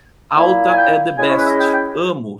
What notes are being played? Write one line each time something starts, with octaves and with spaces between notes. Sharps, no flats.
A#2 A#3 E4
G#5
G5
C#3 G#3 C#4 E4 G#5
C#5
B4
E5
D#5
G5
G5